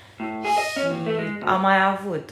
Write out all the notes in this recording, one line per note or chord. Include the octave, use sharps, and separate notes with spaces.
A2
G#4
D#5
C#4
D#2
A3
G#3
D2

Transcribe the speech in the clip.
Și am mai avut.